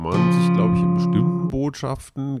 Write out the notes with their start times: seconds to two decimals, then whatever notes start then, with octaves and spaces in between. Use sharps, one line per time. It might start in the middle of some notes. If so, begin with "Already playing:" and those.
0.12 C#3 F3